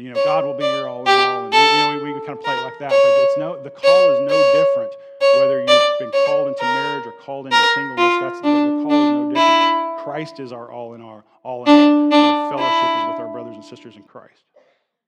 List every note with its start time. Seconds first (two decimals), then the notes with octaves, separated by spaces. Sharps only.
0.16 C#5
0.61 D5
1.06 G4
1.52 A4
2.45 A#4
2.91 C#5
3.84 C#5
4.29 C#5
5.22 C#5
5.68 D5
6.13 C#5
6.59 A#4
7.52 A#4
7.98 F4
8.44 D4
8.90 D4
9.36 E4
11.67 D4
12.12 D4
12.58 E4